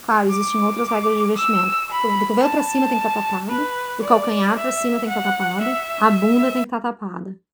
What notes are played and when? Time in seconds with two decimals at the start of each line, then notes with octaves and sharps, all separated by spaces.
0.30 D6
1.36 E6
1.90 B5
2.43 A5
3.49 B4
4.02 D5
4.56 E5
5.08 F#5
5.61 E5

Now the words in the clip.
Claro, existem outras regras de vestimenta. Do cotovelo para cima tem que estar tá tapado, do calcanhar para cima tem que estar tá tapado, a bunda tem que estar tá tapada.